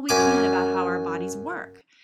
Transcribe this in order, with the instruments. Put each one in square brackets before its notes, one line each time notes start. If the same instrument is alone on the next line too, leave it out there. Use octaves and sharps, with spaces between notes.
[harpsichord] F#2 G#5 D6